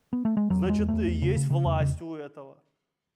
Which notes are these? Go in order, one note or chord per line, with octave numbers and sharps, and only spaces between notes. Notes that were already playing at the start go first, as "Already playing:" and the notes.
B3
A3
G#3
E2 F#3
E2
G#3
E2
E2 A3
E2
C#3
C#3
C#3
E2
C#3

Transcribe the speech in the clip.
Значит, есть власть у этого.